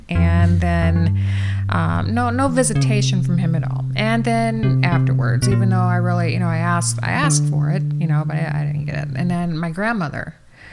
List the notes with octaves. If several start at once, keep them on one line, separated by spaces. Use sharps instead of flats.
F2
F#2
E2
F2
F#2
G2
E3
D#3
D3
C#3
C3
C3
C3
B2
B2
A#2
E3
D#3
D3
C3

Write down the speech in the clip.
And then, um, no, no visitation from him at all. And then afterwards, even though I really, you know, I asked, I asked for it, you know, but I, I didn't get it. And then my grandmother,